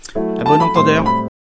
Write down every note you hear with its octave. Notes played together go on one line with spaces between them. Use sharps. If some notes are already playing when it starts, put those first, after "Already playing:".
F#3 A3 E4
A5
B5
A2 G3 C4 C6
B5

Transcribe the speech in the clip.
À bon entendeur.